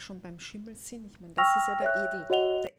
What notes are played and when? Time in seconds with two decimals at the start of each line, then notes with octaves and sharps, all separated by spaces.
1.38 G5 C#6 E6 F6 A#6 F7
1.82 C#5 E5 F#6
2.30 F#4 C#5 D#5 F#5 F7 G7